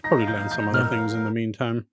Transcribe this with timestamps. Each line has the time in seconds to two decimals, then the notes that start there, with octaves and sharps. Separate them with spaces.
0.04 D#4 A#6
0.21 F5
0.27 G6
0.39 D#4
0.51 D#4 G6
0.74 A#4 F6
0.92 F5
1.08 A#4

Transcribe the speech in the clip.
Probably learn some other Yeah. things in the meantime.